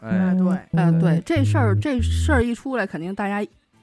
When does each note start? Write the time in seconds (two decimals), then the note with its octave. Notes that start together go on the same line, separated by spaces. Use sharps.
0.11 F#3
0.73 E3
1.36 G#2
1.99 E2